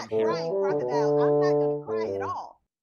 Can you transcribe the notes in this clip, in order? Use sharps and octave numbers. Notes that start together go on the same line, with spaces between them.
A2
E3
G3
D3
B2
D3
A2
G2